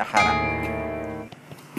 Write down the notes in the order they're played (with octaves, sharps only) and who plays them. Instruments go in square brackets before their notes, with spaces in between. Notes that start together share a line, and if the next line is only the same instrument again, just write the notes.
[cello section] D#2 A2 [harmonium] D#3 A3 E4 [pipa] G#4 [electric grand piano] C7 D7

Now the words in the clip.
haram.